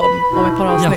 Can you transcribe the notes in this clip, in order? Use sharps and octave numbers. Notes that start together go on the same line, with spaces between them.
B4 B5
B2 D#4 E4
F#4 G#4 G5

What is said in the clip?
om, om ett par avsnitt.